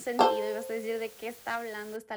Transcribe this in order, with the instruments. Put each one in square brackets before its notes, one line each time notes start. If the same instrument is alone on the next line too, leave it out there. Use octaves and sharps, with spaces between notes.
[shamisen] A4 C5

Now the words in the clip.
sentido y vas a decir de qué está hablando esta